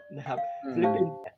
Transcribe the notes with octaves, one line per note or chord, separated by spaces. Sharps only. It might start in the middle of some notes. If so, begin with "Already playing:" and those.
Already playing: D5
G5
F5
D4 G4 C5 F5 A5